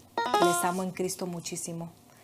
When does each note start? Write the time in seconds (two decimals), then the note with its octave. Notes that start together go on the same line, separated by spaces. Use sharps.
0.17 A#4
0.26 B3
0.34 G#4
0.42 F4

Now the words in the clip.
Les amo en Cristo muchísimo.